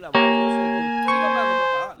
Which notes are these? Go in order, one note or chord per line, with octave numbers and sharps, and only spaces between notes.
A#3 G4 C#5 G#5 A#5
C5 C#6